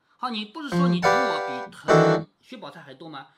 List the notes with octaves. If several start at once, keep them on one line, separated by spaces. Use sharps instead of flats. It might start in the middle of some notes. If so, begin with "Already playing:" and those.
F3
G4 B4 D5 F5 F#5 A5
D#3 E3 D4 F#4 A4